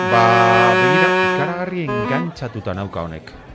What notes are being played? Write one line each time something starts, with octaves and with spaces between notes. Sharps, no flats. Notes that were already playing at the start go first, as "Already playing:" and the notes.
Already playing: F#3
G#3
B3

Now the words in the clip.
Ba, begira, ikaragarri engantzatuta nauka honek.